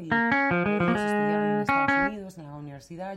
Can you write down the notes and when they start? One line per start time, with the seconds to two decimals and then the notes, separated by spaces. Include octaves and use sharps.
0.12 A#3
0.32 C#4
0.51 F3
0.66 G#3
0.80 F3
0.88 A#3
0.95 G#3
1.69 C#4
1.88 C#4